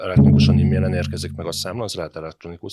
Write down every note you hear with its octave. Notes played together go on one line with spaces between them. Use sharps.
F2 C#3 G#3 A3